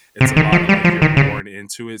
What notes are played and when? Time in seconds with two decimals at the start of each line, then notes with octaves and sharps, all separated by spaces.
0.21 C3
0.36 D#3
0.52 F3
0.69 G3
0.84 F3
1.02 D#3
1.17 C#3